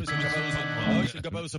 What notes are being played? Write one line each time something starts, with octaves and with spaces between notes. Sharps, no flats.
D#3 D4 F#5 E6 G#6 B6
F2 A2 C#3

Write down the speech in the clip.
Ils ils sont vont capables de se se, pendre, ah ils sont capables de se